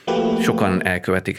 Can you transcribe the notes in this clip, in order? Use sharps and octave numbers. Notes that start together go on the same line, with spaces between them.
F3 A3 A#3 F#4 G4 B4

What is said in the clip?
Sokan elkövetik